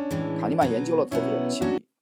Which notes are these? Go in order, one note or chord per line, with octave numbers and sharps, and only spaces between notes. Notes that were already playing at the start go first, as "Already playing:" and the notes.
Already playing: C#4 D4
A2 E3 G#3
B2 F#3 B3
B2 F#3 B3 C#4 E4
F#3 C#4 D4 F#4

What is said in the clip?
卡尼曼研究了投资者的心理，